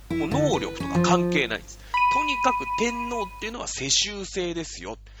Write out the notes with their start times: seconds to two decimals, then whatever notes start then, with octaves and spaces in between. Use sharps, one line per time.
0.10 E4
0.31 D3
0.53 B4
0.80 C#4
0.95 F3
1.94 B5 D#7